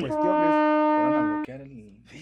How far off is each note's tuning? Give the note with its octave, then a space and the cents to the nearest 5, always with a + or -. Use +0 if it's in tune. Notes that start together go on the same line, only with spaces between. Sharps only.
D#4 -40